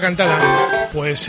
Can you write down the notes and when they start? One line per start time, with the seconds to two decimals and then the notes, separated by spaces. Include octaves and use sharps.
0.24 F#3 G3 G#4 B4
0.39 C#3 F3 C4 G4 A4
0.54 F#3 A#3 G4 A4 C5
0.69 A3 G4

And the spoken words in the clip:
cantada, pues